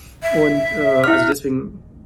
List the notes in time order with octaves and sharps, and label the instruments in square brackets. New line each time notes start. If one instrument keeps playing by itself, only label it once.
[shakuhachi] E5
[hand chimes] E4 F6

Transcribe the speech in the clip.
und äh, also deswegen